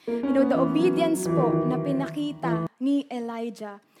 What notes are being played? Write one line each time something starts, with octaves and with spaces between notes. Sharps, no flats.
A#3
C#4
B3
E3
F#3
F#3
E3
D#3
E3
E3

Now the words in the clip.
You know, the obedience po na pinakita ni Elijah,